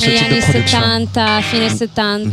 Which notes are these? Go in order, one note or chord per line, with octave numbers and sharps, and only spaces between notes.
C4
G2
D5
D#3 G3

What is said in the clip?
ce type de production. 70, fine 70.